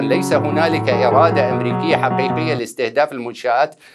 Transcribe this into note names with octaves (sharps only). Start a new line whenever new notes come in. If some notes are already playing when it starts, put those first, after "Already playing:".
Already playing: C#3 F#4
F#3
A2
F#3
A2
F#3 G#4
A4
A2 G#4
F#3
B2
F#3
B2
F#3
B2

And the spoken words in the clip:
ليس هنالك إرادة أمريكية حقيقية لاستهداف المنشآت